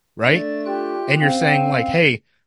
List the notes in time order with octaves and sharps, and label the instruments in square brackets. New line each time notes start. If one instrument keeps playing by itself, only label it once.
[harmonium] A3 D4 [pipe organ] A6
[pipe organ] F4 G5 F#6 [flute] G4
[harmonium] C4 [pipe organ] C#4 F5 [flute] G5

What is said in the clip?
right? And you're saying like, hey,